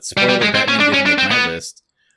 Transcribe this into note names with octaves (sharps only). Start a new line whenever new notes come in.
G3
G3
G#3
C4
C#4
D4
C#4
D4
C4
B3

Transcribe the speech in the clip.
spoiler: Batman didn't make my list